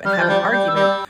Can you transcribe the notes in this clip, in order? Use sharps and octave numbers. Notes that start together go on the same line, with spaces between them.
G3 F6
A6
F3
G6
G3
G3 G6
E6
G3
E6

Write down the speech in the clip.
and have an argument